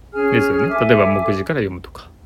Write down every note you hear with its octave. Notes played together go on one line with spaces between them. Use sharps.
C#4 G#4 G#5 F6
A4 E5 G#5 D6